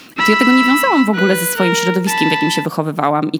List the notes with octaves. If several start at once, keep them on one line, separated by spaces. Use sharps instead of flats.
B5 E6
B4 F#6
A#4
A5 B5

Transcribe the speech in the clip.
to ja tego nie wiązałam w ogóle ze swoim środowiskiem, w jakim się wychowywałam i